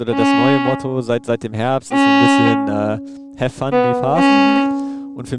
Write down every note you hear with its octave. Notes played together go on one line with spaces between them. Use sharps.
C#4
C#4
B3
C#4